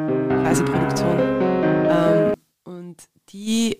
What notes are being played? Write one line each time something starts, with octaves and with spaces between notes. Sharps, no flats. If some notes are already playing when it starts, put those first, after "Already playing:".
Already playing: D#3
C3
C2
C#3
C#2
G#3
C4
F#3
D#3
D#4
G#3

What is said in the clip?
quasi Produktion. Ähm, und die